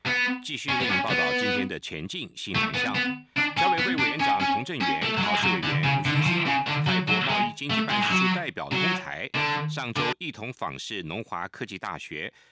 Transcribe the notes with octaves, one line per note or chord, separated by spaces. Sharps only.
B3
C#4
B3
C#4
B3
A3
B3
B3
D4
C#4
B3
D4
C#4
C#4
C#4
A3
F#3
G#3
F#3
D3
C#3
D3
F3
C#3
D3
F#3
F#3
G#3
A3
G#3
F#3
F#3
D3
D3